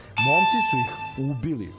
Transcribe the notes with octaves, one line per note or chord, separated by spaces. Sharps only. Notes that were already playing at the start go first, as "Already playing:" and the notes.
A5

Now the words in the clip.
momci su ih ubili.